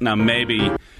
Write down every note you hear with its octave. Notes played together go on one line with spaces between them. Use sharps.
C#2 A#4
C#3 E3 G4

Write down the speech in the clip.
Now maybe